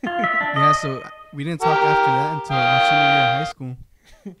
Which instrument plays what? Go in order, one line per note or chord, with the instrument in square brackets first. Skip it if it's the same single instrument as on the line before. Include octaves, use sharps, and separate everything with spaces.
[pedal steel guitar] F4
E5
D4
D#5
D#5
[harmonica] G4 A#4
F5 G5 D#6